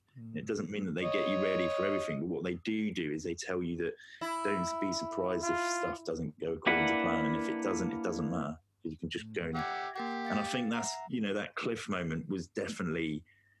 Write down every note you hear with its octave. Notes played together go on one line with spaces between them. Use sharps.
C#5 D#5
E4
F4
A#3 D4 E4 B4 F#5
G4 E5 F#5 D6 E6 G#6
A#3 G4 A#4 F#5
F5 A6 C#7
E5 F#5 A#5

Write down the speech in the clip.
Mm. It doesn't mean that they get you ready for everything, but what they do do is they tell you that don't be surprised if stuff doesn't go according to plan, and if it doesn't, it doesn't matter. You can just mm. go and and I think that's you know that cliff moment was definitely